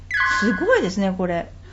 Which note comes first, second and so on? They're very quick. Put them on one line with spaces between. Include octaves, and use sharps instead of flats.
B6 G#6 F#6 C6